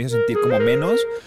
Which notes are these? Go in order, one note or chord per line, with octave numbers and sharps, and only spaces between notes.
A#4
G#4
C5
A#4
A#4